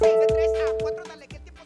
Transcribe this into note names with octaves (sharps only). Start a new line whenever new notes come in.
A4 E5